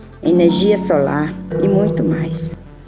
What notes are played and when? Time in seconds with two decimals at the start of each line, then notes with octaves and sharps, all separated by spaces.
0.24 F#3 A3 C#4 F4
0.48 A#5
1.51 D#3 E3 F#3 F4 A#4 B4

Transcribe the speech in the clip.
energia solar e muito mais.